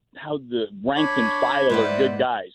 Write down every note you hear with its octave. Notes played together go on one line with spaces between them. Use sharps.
D4 C#5 B5
G#2 E4 B4 C5 D5 F#5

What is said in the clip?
how the rank and file are good guys.